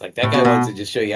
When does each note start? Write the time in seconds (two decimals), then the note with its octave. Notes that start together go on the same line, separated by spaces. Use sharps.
0.23 A2
0.34 B2
0.45 B2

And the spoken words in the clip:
Like that guy wants to just show you